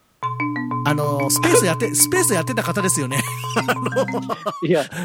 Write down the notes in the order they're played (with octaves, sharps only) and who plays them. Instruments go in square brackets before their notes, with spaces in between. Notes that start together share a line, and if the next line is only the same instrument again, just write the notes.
[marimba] B2 C6
D4
B3
B2
D4
B2
D4
B2
B2
B2
D4
D4
B2 B5
B2
B2
B2
B2
B2
B2
B2
B2
C4
B2
G3
C4